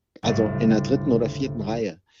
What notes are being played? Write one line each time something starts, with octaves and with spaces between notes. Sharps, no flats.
G1 D2 A2 C#3 G3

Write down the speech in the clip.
also in der dritten oder vierten Reihe.